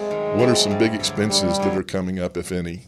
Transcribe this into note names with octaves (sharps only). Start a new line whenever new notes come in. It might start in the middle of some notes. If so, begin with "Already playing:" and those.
Already playing: F#3 G#3 A3 C4
D#3
F#3 A3 C4 E4
G2
D3 F#3
G2 G3
D3 F#3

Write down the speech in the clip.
what are some big expenses that are coming up, if any?